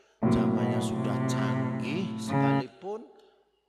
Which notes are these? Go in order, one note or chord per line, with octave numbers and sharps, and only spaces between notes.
A2 C3 F#3 A#3
B2
C3
C#3